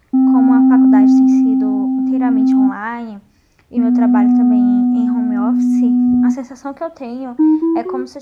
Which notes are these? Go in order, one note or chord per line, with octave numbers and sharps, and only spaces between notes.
C4
B3
D#4
E4
F#4